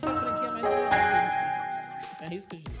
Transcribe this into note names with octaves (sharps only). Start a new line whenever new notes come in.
D#4 E6
G#4 C#5 D#5 G5
G5 G#5 F#6 G#6 A#6 C7